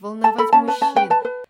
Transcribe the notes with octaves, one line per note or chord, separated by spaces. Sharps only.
A4 A5
A4 B5
C#4 A5
B4 A5
C#4 A5
B4 G5
B4 A5
B4